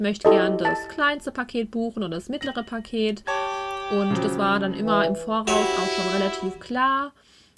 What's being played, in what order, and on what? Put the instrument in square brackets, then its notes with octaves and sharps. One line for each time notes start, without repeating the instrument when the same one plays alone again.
[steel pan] E4 G4 A4 D#5
A5
[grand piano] A#6 F#7
[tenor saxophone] G4 [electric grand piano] C#5 A5 G#6
[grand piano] C#3 F3 F#3
[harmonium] E3
[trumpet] E4 [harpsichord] F#4 G4 C#5